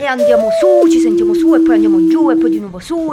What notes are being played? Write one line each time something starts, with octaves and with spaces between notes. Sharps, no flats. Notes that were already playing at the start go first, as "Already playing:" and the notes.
D5
E5
D5
E4
F4
E4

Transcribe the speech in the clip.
E andiamo su, ci sentiamo su e poi andiamo giù e poi di nuovo su